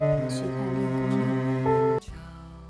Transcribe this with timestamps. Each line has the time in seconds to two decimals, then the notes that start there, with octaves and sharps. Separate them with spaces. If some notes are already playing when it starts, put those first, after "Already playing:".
Already playing: D3 D#5
0.29 C3
1.65 A4